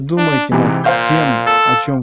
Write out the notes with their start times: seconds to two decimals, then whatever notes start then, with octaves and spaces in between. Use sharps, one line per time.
0.18 D4
0.52 G#2 C3 E3
0.84 A#2 C5 F5 G6
1.47 A4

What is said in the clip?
думайте над тем, о чем